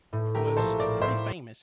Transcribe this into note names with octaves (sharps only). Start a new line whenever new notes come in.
A2
A3 G4 A#4
A#4
A#1 A4 C5
A2 A#4 D5
A2 C5 E5